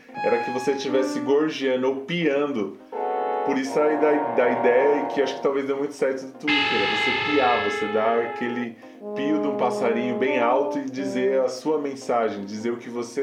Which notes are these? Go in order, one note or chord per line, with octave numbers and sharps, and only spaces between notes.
G#5
D4
G#3 B3 C#4 F#4 G#4 A4
E2 A#2 D#3 F#3 F4 A#4
G#4 A4
G#3
D4
G3